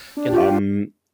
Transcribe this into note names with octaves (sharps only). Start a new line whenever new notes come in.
D4
G4
F4